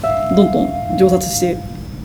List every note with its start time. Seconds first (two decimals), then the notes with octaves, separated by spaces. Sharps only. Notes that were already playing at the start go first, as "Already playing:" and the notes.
0.03 E5 F5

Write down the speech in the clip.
どんどん上達して